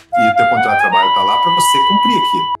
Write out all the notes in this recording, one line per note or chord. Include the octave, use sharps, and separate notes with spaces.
F5
F5
F#5
G5
G#5
A#5
B5